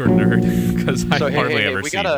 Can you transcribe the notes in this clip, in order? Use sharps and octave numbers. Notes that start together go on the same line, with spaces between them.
A#1 F#3